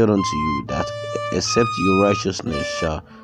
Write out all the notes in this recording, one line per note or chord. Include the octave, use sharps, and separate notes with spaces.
C6
D5
D#6
D5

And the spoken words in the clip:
unto you that except your righteousness shall